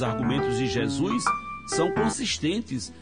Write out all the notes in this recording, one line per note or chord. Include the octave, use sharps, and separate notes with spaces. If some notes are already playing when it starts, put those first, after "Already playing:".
A3
D2
G4
C#3
C#6
D6
G4
D#2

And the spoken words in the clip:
argumentos de Jesus são consistentes